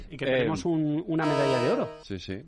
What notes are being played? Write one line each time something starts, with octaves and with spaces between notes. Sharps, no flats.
D#3 D#4 E4